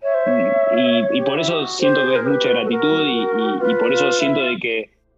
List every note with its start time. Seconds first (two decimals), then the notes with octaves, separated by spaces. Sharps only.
0.03 C#5 E5
0.14 C5
0.27 C#5
1.14 G4
1.36 E4
1.49 G4
1.59 F#4
1.81 G4 C5
2.03 G#4
2.16 A#4
2.26 G4 B4
2.45 F4
2.49 F#4
2.65 A4
2.70 F#4 A#4
3.15 A#4
3.60 F4 B4
3.91 F4
4.20 E4
4.40 F4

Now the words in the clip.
y, por eso siento que es mucha gratitud y, por eso siento de que,